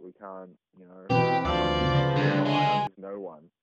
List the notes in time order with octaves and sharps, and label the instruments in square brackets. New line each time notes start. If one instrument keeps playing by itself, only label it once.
[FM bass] B2 [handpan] E3 C4 B4 [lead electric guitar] G4
[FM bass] D2 [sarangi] F3 [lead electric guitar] D5
[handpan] C#3 B3
[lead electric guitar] G2 [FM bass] D3
[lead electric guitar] G#3 [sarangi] G#5